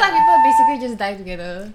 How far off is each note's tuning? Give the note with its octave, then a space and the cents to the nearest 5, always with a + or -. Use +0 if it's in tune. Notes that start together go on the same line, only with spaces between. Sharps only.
A5 +25